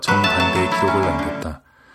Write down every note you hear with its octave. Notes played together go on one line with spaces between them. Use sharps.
F#3 B4
A3 A5
F#3 A5
F#3
E4
C#4
D3
D3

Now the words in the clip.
정반대의 기록을 남겼다.